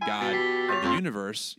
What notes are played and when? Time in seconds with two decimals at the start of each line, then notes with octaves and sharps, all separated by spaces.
0.01 E4 G#5
0.21 B2 B4 A6 G7
0.33 G4 B6 C7
0.68 F4 C#5 G6 F7
0.83 F2 C4 A#5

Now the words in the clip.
God of the universe,